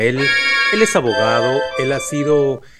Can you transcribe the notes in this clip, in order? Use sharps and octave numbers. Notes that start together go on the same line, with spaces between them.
C#6 F6 G#6 A#6 C#7 D7
C5 E5 A5 G6
C5 D6
D5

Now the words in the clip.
Él, él es abogado, él ha sido